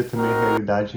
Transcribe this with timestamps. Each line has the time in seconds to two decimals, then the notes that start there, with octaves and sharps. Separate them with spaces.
0.16 C4 D#4 F#4 A#4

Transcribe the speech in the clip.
também a realidade